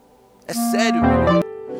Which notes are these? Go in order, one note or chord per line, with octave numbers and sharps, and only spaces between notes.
A#3
E2 B2 C4
F3 E4 D5